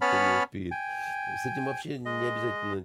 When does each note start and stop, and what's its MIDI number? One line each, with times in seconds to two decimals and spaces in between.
0.01 0.43 59
0.01 0.43 61
0.01 0.43 73
0.01 0.43 81
0.01 0.43 83
0.01 0.43 89
0.71 1.81 79
0.71 1.81 80
2.05 2.73 56
2.05 2.73 75